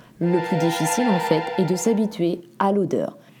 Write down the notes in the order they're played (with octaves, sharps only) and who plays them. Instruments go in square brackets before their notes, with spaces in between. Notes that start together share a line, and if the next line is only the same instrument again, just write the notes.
[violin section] A#4 B4 F5 G5 A5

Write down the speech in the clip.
Le plus difficile en fait est de s'habituer à l'odeur.